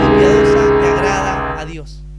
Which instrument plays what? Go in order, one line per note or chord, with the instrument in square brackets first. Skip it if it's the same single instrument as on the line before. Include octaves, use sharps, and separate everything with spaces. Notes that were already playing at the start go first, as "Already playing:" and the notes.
Already playing: [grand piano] C#2 C3 D#3 G#3
[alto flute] G#4